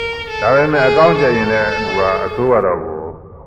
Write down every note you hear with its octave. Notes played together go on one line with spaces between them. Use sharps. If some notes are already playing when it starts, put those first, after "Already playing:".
Already playing: A#4
A4
G#4
A4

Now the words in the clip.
ဒါပေမဲ့အကောင်းကြိုက်ရင်လည်းသူကအဆိုးကတော့ကို